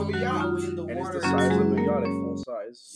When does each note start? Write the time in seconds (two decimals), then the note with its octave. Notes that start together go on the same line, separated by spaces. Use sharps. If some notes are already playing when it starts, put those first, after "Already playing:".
Already playing: F#2 D#3 G#3 C#4
0.13 F#3 F#4
0.30 D#4
0.40 F4
1.22 F#2 C#3 F#3 A#3 C#4 F#4
1.31 G#4
1.38 F#3 F#4
1.50 G#3 G#4
1.77 A#3 A#4
2.05 C#4 C#5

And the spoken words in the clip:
a only yacht. go in the and is water the size to of a yacht at full size.